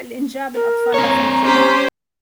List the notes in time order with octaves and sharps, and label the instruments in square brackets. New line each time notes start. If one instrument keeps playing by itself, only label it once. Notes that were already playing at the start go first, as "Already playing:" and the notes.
[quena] A#4
[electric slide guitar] C4 C#5 [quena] A#5
[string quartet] C#4 G4 C5